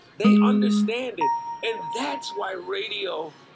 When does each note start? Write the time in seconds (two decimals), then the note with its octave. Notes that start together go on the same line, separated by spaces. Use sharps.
0.24 G#3
1.21 A#5